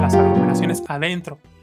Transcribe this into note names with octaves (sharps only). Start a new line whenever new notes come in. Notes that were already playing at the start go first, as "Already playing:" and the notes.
Already playing: F#2 C#3 F#3 A#3
F4 G4
A#2 F#3 B3 D4